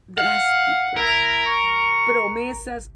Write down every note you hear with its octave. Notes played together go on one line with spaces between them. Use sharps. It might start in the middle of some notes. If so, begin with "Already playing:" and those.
F5 F#5
E4 A#4
C#6